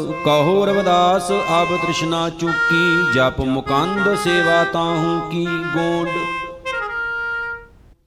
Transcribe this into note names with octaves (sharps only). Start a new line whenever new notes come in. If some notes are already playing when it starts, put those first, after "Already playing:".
C5
C#5
C5
A#4
G#4
G#4
A#4
G#4
G4
G#4
F4
F4
C#5
C#5
C5
C5
A#4
G#4
A#4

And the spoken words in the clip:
ਕਹੋ ਰਵਦਾਸ ਆਬ ਤ੍ਰਿਸ਼ਨਾ ਚੁਕੀ, ਜਪ ਮੁਕੰਦ ਸੇਵਾ ਤਾਹੂ ਕੀ ਗੋਂਡ?